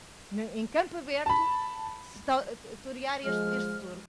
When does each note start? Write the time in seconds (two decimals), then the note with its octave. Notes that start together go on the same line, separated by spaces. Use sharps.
1.26 A5 B5
3.24 F3 G#3 F6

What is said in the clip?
em campo aberto, torear este, este touro.